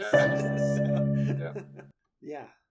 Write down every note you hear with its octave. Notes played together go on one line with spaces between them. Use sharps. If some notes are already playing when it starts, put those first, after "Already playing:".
C#2 D5